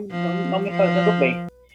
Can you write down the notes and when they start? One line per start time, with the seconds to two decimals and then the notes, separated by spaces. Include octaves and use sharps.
0.11 F3
0.70 F3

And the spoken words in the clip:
não, não me fazendo bem.